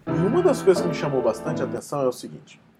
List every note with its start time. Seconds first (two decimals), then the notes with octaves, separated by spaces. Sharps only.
0.07 E2 C3 E3
0.76 F3 A3 C4 G#4 D5
1.46 A2 E3 B3 D4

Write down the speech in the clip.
E uma das coisas que me chamou bastante a atenção é o seguinte: